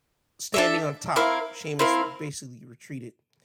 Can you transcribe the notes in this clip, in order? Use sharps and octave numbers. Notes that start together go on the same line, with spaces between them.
D4 A4 E5
C4 E4 A#4 F5
C4 E4 A#4 F5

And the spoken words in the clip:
standing on top. Sheamus basically retreated.